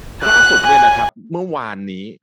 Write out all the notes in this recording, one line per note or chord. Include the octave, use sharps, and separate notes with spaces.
F#6
G#5